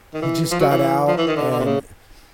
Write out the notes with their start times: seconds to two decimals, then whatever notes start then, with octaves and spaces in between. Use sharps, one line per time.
0.14 D#3
0.22 E3
0.51 F3
0.60 F#3
0.71 E3
1.08 F3
1.18 E3
1.27 D#3
1.37 D3
1.51 D3
1.59 C3
1.65 C#3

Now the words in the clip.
he just got out and